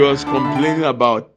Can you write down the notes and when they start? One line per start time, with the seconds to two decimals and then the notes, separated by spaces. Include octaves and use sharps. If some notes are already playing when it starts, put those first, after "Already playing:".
Already playing: D2
0.09 D3
0.27 D4 A5 D6
0.36 B5
0.44 D3 E5 A5
0.56 G5
0.62 E5 A5